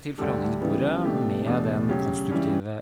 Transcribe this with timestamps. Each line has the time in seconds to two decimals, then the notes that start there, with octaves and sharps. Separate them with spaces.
0.18 D2 D3 G3 D4 A4
0.61 C#3 E3 G3 B3
1.04 B2 A3 D4 G4
1.46 E2 B2 A3 D4
1.89 C#3 F#3 C#4 G4
2.31 C#3 E3 G3 C#4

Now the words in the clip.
til forhandlingsbordet med den konstruktive